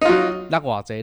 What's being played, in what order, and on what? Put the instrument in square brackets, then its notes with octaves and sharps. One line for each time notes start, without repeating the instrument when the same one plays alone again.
[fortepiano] D#4
F4
F#3